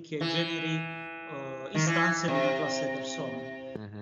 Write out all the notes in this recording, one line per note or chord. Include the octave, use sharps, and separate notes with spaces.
E3
D#3
E3
C3